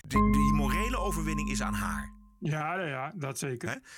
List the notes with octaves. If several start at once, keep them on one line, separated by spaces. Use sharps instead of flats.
G1 G#3 C6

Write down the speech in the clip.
Die, die morele overwinning is aan haar. Ja, ja, dat zeker.